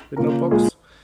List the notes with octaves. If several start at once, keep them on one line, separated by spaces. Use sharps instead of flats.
C#3 A#3 F4 A#4
A#2 G#3 F4 G#4